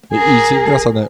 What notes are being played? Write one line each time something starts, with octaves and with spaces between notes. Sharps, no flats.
G#4 A#4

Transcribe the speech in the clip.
E, e isso é engraçado, né?